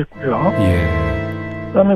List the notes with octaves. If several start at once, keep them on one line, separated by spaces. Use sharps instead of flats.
G2 D#3 A3 E4 C5 E5